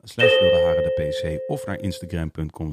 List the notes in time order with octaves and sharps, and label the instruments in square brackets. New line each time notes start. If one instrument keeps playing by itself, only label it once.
[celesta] A4 C5 A#6 E7 G7